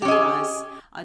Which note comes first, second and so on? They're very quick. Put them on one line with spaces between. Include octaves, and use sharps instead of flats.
G4 C#4 D#5 G#4